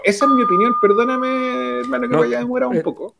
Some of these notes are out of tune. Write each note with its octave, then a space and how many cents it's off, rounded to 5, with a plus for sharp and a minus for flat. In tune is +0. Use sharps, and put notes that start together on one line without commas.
D#6 -45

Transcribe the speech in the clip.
Esa es mi opinión, perdóname, hermano, que vaya a demorar un eh, poco.